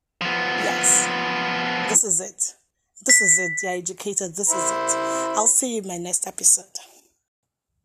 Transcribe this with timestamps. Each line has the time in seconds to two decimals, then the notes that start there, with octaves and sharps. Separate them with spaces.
0.21 F3 B3
3.09 B6
4.49 E4 C5 B5